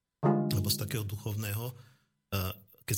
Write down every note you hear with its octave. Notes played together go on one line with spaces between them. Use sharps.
D3 E3 G3 G#3 F4